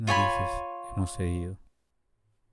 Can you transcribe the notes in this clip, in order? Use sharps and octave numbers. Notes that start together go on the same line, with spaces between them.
F4 C#5 G#5 B5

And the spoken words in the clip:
narices hemos cedido,